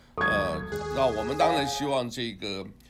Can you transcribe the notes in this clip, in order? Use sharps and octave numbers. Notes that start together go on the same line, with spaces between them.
D#2 F#3 G#3 A4 C#6 G#6
D#2 G#4 F#6
C#5 F5 G#5